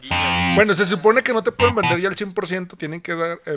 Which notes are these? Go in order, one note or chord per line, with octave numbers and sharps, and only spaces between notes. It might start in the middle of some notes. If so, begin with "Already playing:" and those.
F2
F#2
B2